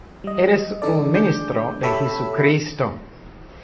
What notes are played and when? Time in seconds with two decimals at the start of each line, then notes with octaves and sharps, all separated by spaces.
0.24 G3 D#5
0.82 E3 D4 D#4 A4 D5
1.14 D3 D4 G#4 D6 G6
1.83 G4 A4 C#5 E5 B5 E6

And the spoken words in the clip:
eres un ministro de Jesucristo.